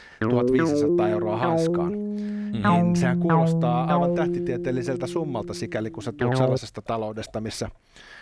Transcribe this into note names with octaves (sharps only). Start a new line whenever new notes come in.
A2
B2
C3
E3
D3
F3
F3
E3
F3
G#3
G#3
F3
E3
F3
E3
D3
B2
C3